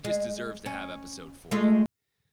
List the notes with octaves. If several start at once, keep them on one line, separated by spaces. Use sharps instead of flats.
G#3
C#4
G#3 A3 F4